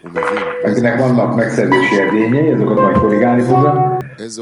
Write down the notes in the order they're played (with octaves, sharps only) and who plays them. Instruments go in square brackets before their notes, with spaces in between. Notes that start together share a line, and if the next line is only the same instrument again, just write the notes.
[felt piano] B4
[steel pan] B5
C5
F#4